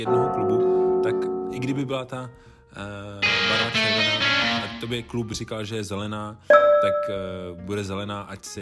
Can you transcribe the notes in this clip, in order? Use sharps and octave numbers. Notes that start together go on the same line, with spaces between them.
F#2 B2 F3 A3
A#3 G#4
A3
D#4
C#4 D4
A#2
D5 E6